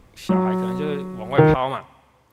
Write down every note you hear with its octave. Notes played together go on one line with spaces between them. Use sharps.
F#3
D#3